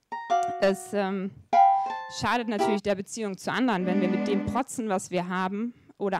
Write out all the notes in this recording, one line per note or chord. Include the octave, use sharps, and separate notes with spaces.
A#5
F#4 F5 D6
F5 G5 G#5 B5
C5 A5
E4 G4 G#4 A#4
G#3 B3 D4